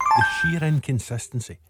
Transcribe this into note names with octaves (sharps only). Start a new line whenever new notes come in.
C6
D6
A5
G#5
G6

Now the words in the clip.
the sheer inconsistency.